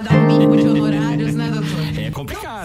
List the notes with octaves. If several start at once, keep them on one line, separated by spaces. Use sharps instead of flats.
D#3 G#3 A3 D4 C5